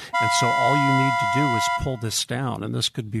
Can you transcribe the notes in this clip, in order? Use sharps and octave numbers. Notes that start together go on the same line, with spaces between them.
F5 B5